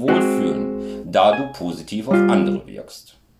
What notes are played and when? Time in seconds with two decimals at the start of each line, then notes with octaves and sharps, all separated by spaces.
0.08 G#3 C4 F#4
1.33 G#5
2.11 G3 F4